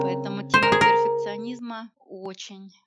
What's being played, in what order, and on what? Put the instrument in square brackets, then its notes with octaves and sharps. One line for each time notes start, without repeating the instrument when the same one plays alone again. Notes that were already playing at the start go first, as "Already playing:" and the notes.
Already playing: [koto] C#3 C4 A#4
C5
A#4
G#4
A#4